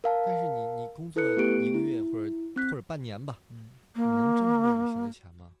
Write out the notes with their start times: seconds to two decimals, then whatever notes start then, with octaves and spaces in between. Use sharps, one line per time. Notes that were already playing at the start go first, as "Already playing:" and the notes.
0.04 A#4 F5 A5
1.16 E4 A4 B4 F#6 C#7
1.37 A3 B3 G4 D7
1.74 E4
2.56 C4 F#6 B6
3.96 A#3